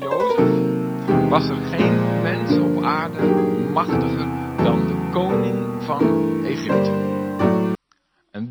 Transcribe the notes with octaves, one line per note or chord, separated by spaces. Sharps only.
C#5
C5
B4
A#4
C3 D#3 F#3 A#3 A4
E2 C3 D#3 G#3 G4
A#2 F3 G#3
G2 D3 F3 A#3
G2 D#3 F#3 A#3 G#4
G4
G#4
E2 C3 E3 A4
E2 C#3 F#3 A3 A4
B2 G3 A#3 A4
G2 E3 A3 A#4
G2 D3 G3 A#3 C5
A2 F#3 A3 D5